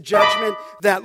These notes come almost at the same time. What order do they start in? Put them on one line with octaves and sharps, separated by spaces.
D#5 A5 D6 B5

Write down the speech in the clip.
judgment that